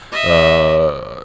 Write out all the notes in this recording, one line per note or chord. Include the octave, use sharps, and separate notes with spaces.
D#5 E5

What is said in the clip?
呃，